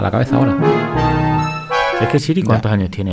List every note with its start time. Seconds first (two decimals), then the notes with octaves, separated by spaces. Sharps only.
0.26 C3 C#4
0.57 A#2 D#3 E3 A3 F4 G#4
0.93 B1 B2 D#3 D#4 A5
1.38 E6
1.69 B4 C#5 E5 G5 G#5 C#6
1.92 F4